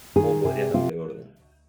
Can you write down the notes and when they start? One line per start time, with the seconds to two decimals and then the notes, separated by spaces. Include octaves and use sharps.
0.16 D#3 G#4
0.45 C3 G#4
0.74 C3 F4